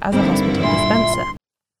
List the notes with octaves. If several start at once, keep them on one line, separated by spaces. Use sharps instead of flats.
G2 D3 A#3 C4 D#4 E4
A#2 E5 C6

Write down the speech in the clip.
as a hospital dispenser.